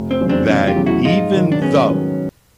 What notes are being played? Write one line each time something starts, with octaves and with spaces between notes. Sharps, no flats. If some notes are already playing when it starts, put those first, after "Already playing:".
Already playing: F1
C4
E2 C#3 F#3
C4 D4
F1 C#4 D#4
F4 G4
E2 C#3 F#3
E4 F#4
G#2 D#4 F4
D#3 F#3
D4
G#2 B3 C#4
D#3 F#3